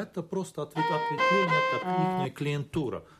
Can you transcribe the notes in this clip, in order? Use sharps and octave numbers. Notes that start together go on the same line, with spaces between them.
A#4
C5
C5
F#3